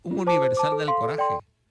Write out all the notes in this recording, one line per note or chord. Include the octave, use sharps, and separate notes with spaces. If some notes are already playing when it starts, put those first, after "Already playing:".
F4
C5 A5 D6
C5
A5 D6
A4
F5 C6
A4
D5 G5 C6